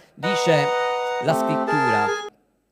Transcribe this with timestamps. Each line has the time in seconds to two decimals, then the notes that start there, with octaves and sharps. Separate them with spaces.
0.23 B4 D#5 F#5 A#5
1.28 A3 C4 G4
1.67 G#4 A#4 A5
2.07 G#4 G#5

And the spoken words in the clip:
dice la scrittura.